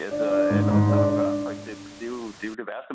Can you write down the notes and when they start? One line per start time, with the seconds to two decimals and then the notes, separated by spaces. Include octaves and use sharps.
0.11 D4
0.31 D4
0.50 G#2
0.71 G#2
0.89 D4
1.09 D4